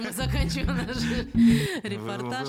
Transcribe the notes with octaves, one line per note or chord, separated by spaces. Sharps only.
C2
E3
F3
D#1
D#2
C#4
A#3
D3